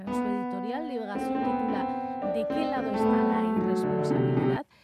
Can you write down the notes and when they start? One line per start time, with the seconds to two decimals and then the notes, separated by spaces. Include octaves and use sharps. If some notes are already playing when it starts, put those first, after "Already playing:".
0.07 B3
1.15 C4
1.35 C4
1.42 B3
1.68 C4
2.22 D4
2.50 C4
2.77 C4
2.94 A3
3.03 B3
3.30 A3
3.56 F#3
3.83 D3
3.99 D3
4.10 C3
4.37 C3